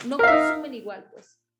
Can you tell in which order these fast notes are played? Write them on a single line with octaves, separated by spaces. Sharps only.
A#4 F5 E5 D#4